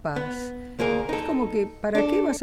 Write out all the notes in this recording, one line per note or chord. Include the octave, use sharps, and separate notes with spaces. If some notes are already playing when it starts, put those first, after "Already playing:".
B3
D2 A#3 G#4 A#4
D#4 A4
D4 A4